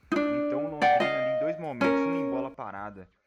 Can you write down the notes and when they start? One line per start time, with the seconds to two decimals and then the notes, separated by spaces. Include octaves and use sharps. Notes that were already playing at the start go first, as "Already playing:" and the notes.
0.12 D4 D#4
0.82 D5 F#5 G5
1.00 D#5 F5
1.81 C#4 A#4